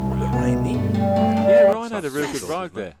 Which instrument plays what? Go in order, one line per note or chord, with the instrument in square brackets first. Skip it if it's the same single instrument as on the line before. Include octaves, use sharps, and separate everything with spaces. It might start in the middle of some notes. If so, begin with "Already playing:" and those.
Already playing: [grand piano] C2
[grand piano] B2 [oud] B3
[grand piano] G2 [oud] A3
[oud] G3
[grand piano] A3 [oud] C4
[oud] D4
C4